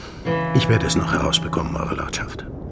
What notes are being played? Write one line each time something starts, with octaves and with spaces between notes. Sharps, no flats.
C#3 E3